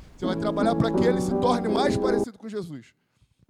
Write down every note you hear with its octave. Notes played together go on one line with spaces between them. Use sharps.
E3 A3 C#4 E4
E3 A3 C#4 E4
F#3 B3 D4 G4
F#3 B3 D4 G4
G#3 C4 E4 G4
G#3 C4 E4 G4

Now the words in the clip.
Você vai trabalhar para que ele se torne mais parecido com Jesus.